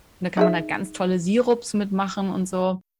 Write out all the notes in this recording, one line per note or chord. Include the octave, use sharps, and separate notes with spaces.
D#4 G#4 E5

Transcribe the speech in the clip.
Und da kann man halt ganz tolle Sirups mitmachen und so